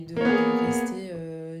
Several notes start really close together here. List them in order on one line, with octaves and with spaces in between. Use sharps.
A#3 C#5 B3 G#4